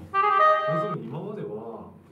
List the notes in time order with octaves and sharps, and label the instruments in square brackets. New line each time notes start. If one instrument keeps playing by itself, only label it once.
[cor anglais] G4
G#4
G4
D#5